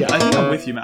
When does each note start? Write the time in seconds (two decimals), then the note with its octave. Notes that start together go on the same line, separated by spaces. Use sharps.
0.09 E3
0.20 A#3
0.32 C#3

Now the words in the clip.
Yeah. I think I'm with you, man.